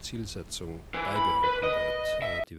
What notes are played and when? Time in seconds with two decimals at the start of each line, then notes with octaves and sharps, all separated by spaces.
0.94 E3
1.16 B5
1.44 B4
1.63 D#5
2.22 E5